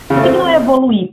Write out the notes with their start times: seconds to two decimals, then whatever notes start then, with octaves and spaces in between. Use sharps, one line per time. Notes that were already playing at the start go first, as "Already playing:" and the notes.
0.10 C#3
0.17 A3
0.24 C4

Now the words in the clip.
Por que, que não é evoluir?